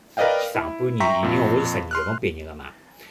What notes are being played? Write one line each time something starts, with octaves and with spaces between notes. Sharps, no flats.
A#4 B4 D5 D#5 F5 G5
E4
E5 G5 A#5 C6 C#6 B6
F2 A#2
C6 F6 F#6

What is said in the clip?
上半年，伊因为我是十二月份毕业个嘛，